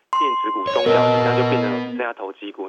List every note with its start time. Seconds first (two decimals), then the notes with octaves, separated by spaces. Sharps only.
0.13 C6
0.67 C#5
0.86 B3 A#4 B4 D#5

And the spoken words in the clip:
电子股中小型，那就变成只剩下投机股。